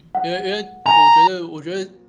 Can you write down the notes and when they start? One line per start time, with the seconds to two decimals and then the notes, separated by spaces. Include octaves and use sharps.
0.15 F#5
0.86 G#5 A#5